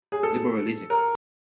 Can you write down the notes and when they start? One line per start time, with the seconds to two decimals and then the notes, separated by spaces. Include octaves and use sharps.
0.12 G#4
0.23 A4
0.90 A#4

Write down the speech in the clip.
liberalism